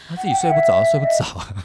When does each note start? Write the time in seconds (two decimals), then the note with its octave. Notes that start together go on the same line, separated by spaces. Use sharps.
0.17 F#5
0.28 G5
0.38 F#5
0.49 E5
1.02 D#5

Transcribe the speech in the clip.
他自己睡不着，睡不着啊。